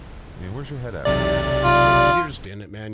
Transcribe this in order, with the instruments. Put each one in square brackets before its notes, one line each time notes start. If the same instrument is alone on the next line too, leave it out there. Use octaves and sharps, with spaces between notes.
[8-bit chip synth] B1 C3 D5
[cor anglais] F4